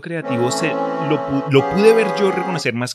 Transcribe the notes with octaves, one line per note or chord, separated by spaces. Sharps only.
E3 A3 C4 C#4
F3 B3 C#4 G4 G#4